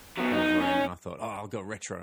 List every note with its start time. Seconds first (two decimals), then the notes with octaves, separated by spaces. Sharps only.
0.18 F#3 B3
0.33 D#4
0.61 C#4